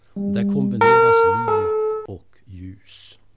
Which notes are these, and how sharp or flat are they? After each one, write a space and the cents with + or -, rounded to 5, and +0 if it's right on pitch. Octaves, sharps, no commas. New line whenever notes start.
G3 +35
A#4 -30
A4 -30